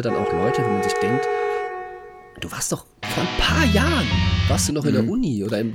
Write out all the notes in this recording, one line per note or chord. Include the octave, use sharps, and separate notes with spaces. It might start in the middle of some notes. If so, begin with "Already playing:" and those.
F#4 G#4 A#4 G#5
G#2 B2
E2 E4
C4 C#5
G1 E2 F#3 G4 A#5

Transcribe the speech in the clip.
dann auch Leute, wo man sich denkt, du warst doch vor ein paar Jahren, warst du noch in der Uni oder in